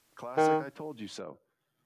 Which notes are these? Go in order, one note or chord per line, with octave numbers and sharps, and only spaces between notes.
D#3